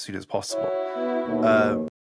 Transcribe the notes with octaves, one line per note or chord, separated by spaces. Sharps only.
E4 F#4 C#5
B3
D#2 B2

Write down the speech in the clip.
soon as possible. Um,